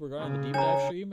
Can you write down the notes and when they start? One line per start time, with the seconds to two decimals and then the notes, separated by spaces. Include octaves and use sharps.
0.19 C#3
0.54 D4 C#5 G#5 A#5